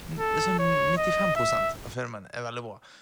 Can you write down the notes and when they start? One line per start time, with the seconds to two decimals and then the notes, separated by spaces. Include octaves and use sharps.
0.19 A4
0.59 C#5
0.97 D#5
1.36 E5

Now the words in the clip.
sånn 95% av filmen er veldig bra.